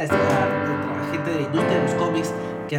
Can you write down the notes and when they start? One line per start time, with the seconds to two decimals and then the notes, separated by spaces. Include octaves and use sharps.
0.10 G#1 G2 D3 G3 B3
1.55 A#1 G#2 F3 A3 C4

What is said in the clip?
a, a, a, gente de la industria de los cómics que